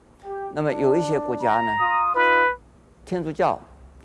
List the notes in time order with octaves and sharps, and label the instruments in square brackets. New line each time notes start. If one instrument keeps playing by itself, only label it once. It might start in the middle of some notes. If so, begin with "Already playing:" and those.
[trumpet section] G4
D4
[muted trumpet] A#5
[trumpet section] F4 D#6
[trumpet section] D#4 F4 [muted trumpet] B4